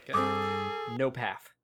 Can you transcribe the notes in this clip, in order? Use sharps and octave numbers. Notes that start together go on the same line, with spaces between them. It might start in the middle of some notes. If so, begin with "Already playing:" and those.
G2 C4 G#4 A4 D6 D#6